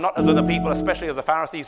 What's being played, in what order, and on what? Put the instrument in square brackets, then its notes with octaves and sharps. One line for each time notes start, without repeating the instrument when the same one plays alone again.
[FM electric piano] G1 F3 A3 D#4 E5 F#5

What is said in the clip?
not as other people, especially as the Pharisees